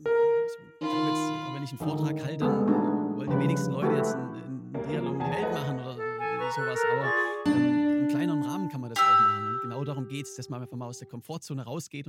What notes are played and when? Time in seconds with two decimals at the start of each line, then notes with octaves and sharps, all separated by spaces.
0.06 A#4
0.81 D#3 F4 B5
1.80 D3 D#3 D#4
2.40 G3 G#3 B3 A4
2.67 A3 B3 D4 D#4 F#4 G#4
3.28 C#3 F3 G3 B4
3.82 A3 E4 F#4 G4 A4 B4
4.74 D#2 A#3
4.89 F3 A#3
5.06 G#4
5.20 E2 G#4 G#5 A5
5.42 A3 B4 D#5 F#5 A#6
5.94 A4
6.18 A4 G#5
6.38 B4 A#5 C#6
6.55 A4 F#6
6.75 A4 A#4 A#5
7.01 F4 G#4 D5 C#6
7.45 D4
8.96 G4 E6